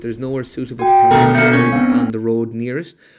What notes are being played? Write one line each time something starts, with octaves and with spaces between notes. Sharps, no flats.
F#4 G5
B2 D3 D#3 A3 A4 A#4
A3 A#3 G6 C#7
C#4
B3 C4 D4 F5